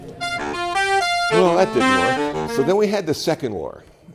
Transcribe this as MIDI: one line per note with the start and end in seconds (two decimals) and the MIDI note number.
0.21 0.36 77
0.38 0.52 38
0.53 0.71 65
0.75 1.01 67
1.01 1.28 77
1.31 1.39 57
1.44 1.53 52
1.57 1.77 57
1.80 2.16 60
2.17 2.28 50
2.33 2.46 39
2.48 2.71 58